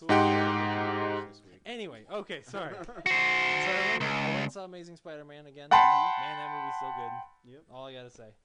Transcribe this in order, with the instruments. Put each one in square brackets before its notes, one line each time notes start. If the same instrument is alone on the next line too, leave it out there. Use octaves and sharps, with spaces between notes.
[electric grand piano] G#2 D#4 G4 F#5 G5 C6
[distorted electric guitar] F#4 C5
C#2
[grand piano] F#5 G5 A5 B5 C6